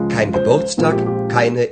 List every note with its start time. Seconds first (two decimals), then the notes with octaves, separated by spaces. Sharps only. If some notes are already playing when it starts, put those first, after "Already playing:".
Already playing: C#2 C#3 F3 G#3 C#4
0.34 C5
0.77 A#1 A#2 G#3 C4 A#4
0.91 G4
1.06 G4